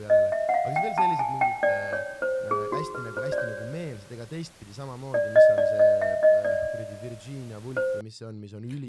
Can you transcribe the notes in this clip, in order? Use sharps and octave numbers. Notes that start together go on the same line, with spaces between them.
D#5
E5
F#5
F5
G5
A5
G#5
G5
D5
C#5
C5
G#4
F#4
B4
C5
D5
C#5
D5
D#5
D5
D#5
E5
D#5
D5
C5